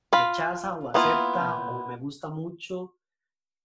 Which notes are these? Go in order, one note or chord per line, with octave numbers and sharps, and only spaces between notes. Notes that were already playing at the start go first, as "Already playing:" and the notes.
F4 F5 B5
A#3 B3 E4 F4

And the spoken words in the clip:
rechaza o acepta o me gusta mucho.